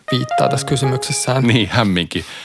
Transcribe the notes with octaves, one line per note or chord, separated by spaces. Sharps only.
D#5
F5
C#3
D#2
G#4
D7